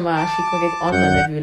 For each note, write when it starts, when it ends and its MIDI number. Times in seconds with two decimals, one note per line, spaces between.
0.16 0.90 81
0.16 0.90 86
0.92 1.18 42
0.92 1.25 78
0.92 1.25 91